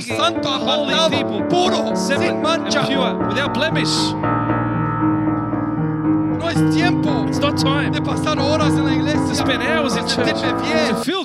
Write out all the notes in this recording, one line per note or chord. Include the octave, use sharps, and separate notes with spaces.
A2
D4
A3
F#3
A2
D4
A3
F#3
A2
D4
A3
F#3
A#1
A#1
D#3
G#2
A#1
A#1
D#3
G#2
A#1
A#1
D#3
G#2
G1
D#3
C3
F2
G1
D#3
C3
F2
G1
D#3
C3
F2
A1
A#3
F3
A2
A1
A#3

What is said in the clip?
santo, holy apartado, people, puro, sin mancha. pure, without blemish. No es tiempo It's not time de pasar horas en la iglesia to spend hours para in church bien. to feel